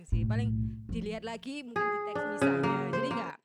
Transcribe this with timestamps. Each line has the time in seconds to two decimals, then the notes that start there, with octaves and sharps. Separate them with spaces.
0.12 B1 A2
0.89 F3 A3
1.76 G#4
2.15 D4
2.41 C#3
2.63 A#3
2.93 C5
3.11 A#3